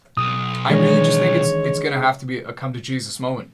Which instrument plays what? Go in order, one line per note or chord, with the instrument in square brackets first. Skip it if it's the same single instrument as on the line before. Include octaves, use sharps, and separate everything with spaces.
[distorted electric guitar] B1 [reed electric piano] D#6
[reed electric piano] D#3 E3 [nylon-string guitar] G#3 D4 D#4 [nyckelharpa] C#5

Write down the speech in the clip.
I really just think it's it's gonna have to be a come to Jesus moment